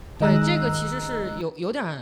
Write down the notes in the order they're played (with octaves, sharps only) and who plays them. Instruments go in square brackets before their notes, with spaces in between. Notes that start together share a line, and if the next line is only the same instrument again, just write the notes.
[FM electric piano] D#3 G#3 D#5 A#5 E6 F#6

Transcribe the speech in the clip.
对，这个其实是有有点